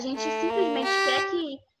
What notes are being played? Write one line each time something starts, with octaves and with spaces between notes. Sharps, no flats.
A3
A#3
G4